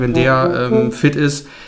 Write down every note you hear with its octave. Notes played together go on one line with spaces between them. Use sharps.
E3
F3
A3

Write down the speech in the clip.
Wenn der ähm, fit ist,